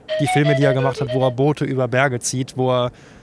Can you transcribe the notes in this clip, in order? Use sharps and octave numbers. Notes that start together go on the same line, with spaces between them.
D#5
F#5
E5
D#5
B4
A4
D#5
D#5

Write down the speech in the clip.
die Filme, die er gemacht hat, wo er Boote über Berge zieht, wo er